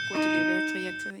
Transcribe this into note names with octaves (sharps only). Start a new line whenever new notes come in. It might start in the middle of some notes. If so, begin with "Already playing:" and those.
Already playing: G6 C#7 E7 G7
D#4